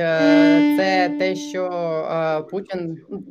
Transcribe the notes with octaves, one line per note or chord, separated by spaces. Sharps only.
D4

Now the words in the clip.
Е, це те, що е, Путін